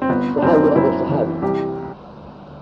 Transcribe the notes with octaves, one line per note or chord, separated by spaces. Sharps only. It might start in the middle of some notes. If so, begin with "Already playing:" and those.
C4
G1 B3
D4
F#2 C4
F#2 E4
E3
C2 G4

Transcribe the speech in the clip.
صحابي أبو الصحابي.